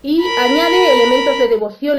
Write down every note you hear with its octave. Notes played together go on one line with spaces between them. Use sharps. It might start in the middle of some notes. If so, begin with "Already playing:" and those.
A#4 B5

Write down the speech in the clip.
y añade elementos de devoción